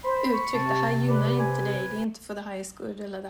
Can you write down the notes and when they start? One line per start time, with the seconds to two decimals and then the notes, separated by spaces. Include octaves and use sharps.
0.04 C5 B5
0.33 C#6
0.54 C3 A5
1.08 B4 D5
1.39 G#5